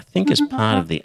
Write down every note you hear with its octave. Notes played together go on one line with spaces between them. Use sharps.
D4
D4
C4
C4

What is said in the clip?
think, as part of the